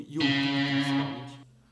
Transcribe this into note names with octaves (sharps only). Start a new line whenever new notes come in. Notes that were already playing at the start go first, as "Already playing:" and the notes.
C#3